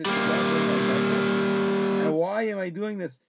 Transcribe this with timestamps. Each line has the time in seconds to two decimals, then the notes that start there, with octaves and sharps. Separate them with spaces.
0.05 G3 A#3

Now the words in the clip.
It should be aser on me like hektish. And why am I doing this?